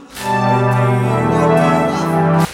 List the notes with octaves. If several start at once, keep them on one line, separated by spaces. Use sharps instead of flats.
B2 G3 A5
E2 D3 A3 E5
E5
G2 E3 G3